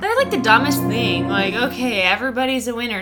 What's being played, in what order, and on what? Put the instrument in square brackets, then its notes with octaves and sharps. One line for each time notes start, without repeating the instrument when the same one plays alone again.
[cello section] F#2 B2 F4